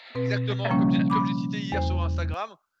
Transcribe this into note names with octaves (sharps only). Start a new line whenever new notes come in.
B2 C4 B4
C#3 F3 G3 A#3 C#4
B5 D6
E2 C5